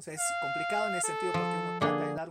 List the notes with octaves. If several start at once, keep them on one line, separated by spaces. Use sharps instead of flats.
F5
A4
F3
D3 A#3 D4 G#4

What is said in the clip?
sea, es complicado en ese sentido porque uno trata de dar